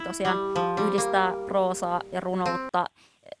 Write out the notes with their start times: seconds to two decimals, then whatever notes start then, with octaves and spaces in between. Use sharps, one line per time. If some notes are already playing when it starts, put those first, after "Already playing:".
Already playing: E4
0.25 G3
0.56 F3
0.77 G3
0.98 A#3
2.46 C4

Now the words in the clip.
tosiaan yhdistää proosaa ja runoutta.